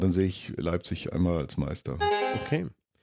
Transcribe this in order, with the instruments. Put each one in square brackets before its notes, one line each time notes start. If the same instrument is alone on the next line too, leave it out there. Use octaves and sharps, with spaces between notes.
[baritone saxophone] G#4
G#3
C4